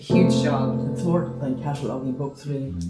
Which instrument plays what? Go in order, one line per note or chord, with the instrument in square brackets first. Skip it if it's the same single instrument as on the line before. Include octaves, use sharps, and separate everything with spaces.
[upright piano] F1 A3 A#3 C4